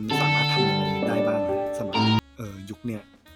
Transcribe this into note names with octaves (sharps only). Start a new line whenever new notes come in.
D3 A4
G3
D4
G4
A2 A#4